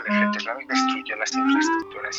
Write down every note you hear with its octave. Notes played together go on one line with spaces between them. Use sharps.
G#3
C4
C4
C#4
D#4
E4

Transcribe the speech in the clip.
el ejército islámico destruyó las infraestructuras,